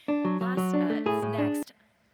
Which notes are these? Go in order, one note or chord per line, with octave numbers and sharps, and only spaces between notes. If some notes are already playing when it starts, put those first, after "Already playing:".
D4
F#3
F#3
F#3
D4
A3
A2 G#4
A2
D4